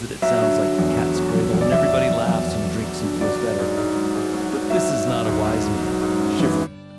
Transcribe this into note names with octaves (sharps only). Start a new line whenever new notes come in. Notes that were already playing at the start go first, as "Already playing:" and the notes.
F#3 E5
D3
D3
E2
F#3
F#3
E2
E2
D5
E2 E5
F#3
E2
E2
E2
E2
F#3
D3
F#3 D5
F#3
G#2
G#2
F#3
G#2
F#3
F#3
F#3 E5
F#3
F#3
G#2
G#2
G#2
F#3
G#2
F#2
E3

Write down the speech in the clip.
that it sounds like a cat's cradle, and everybody laughs and drinks and feels better. But this is not a wise man, shivering,